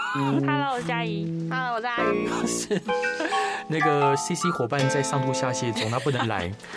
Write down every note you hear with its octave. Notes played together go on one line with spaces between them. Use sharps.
C#3
E3
A#1 C5 D5 E5
C#6
B4 G#5 C6 G6 D7 G7
F#6 G6 A#6 D7 E7
G5 C#6 G7
F#5 G5 D6 G#6 A6 B6
F5 A5 D#6 E6
D6 E6 F6
A3 C4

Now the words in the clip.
Hello，我是嘉怡。Hello，我是阿鱼。是 那个 C C 伙伴在上吐下泻中，他不能来。